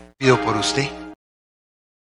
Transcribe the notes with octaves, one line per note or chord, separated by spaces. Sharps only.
D#4 G4 G#4 F5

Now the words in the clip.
pido por usted.